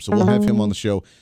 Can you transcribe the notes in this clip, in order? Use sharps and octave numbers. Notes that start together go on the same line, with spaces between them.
G#3
F#3
G#3